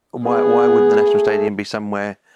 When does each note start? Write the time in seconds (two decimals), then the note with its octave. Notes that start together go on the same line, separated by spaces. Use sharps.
0.24 B3 G#4
1.04 A3